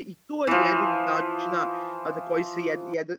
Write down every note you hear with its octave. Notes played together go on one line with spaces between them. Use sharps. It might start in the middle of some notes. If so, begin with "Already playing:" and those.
E3 F3